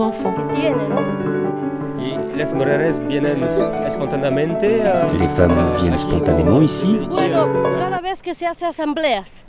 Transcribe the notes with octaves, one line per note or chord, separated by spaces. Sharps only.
A3 G4
C#4
A4
D3
A4
C#4
A4
D3 B4
G3
C#5
G3
F#4
D3
F#4
D3 G4
C#4
D3
A3
E4
A3 F#4
C#4
E4
E3 G4
F#4
A3
D4
D4
E3
E3
A3 D5
A3 F#5
E5
F#3
G5
C#4
F#3 E5
A3
E5
B2
E5
F#3 F#5
E5
D3
D3 F#5
D3 E5
C#5
F#3 D5
D4 D5
D3 G5
D3
F#5
D3 E5
A2 D5
F#3
F#3
F#3
C#3 C#5
C#3 A4
B4
F#3 B4
C#5
F#3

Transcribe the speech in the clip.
enfants. Les femmes viennent spontanément ici. asambleas.